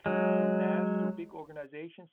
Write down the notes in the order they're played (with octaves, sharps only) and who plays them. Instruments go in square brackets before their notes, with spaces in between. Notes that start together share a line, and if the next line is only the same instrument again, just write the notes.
[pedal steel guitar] F#3 G#3